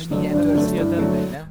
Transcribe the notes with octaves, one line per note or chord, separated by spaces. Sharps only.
D3 F#3 A3
G2 D4
D3 F#3 A3
G2 E4
D3 F#3 A3